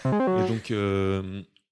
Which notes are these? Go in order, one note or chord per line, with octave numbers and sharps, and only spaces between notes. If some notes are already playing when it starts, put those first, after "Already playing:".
C3
G#3
C4
F#3